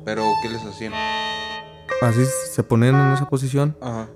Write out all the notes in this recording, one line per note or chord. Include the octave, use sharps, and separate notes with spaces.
A5
A3 D#5
C5 D6 A#6
F#4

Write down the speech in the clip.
Pero, ¿qué les hacían? Así se ponían en esa posición, Ajá.